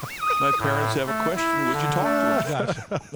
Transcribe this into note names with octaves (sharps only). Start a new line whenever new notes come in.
D#6
A2
A3
E4
D3
A3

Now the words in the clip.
my parents have a question. Would you talk to them?" Gotcha.